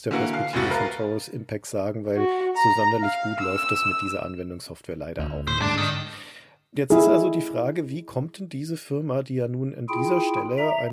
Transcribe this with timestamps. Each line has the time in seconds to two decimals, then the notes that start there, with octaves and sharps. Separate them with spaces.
0.11 D3 E3 A#3 F#4
0.33 F5
0.53 F1 C#2 C3 F#4 A6
0.70 A#4 B4 F5
2.16 F#4
2.56 A#5
3.00 F5
3.40 E6
5.19 D2
5.47 A2 C5
5.62 G#2 D3 D4
5.78 D#3
6.90 E4 G#4
9.89 E4 F4 G#4 G5
10.58 E5 A#5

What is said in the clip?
der Perspektive von Taurus Impact sagen, weil so sonderlich gut läuft das mit dieser Anwendungssoftware leider auch nicht. Jetzt ist also die Frage, wie kommt denn diese Firma, die ja nun an dieser Stelle ein